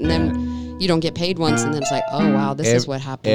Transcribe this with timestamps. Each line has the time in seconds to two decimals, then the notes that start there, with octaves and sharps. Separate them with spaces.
0.03 D#2 B3
1.47 A#2 A#3 F4 G5 F6
1.82 E5 F5 A5
2.19 G3 G#3 C#4 D#4 G4